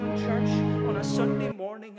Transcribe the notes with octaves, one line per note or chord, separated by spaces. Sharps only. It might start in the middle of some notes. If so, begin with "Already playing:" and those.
Already playing: G#2 D#3 G#3 D#4 G#4
C#3 G#3 C#4